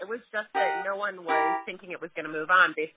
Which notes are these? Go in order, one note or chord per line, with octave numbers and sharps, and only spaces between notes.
G4 A#4 D#5 F#5
E4 G4 A#4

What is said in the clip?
It was just that no one was thinking it was going to move on based